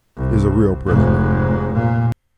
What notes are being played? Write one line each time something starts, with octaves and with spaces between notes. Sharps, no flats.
C2
F1 G#2
A#2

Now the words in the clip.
is a real president.